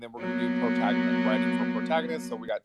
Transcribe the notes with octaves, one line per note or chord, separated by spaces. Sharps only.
F#3 A#3 B3